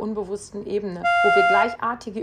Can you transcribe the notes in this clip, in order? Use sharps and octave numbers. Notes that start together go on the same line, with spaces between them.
F5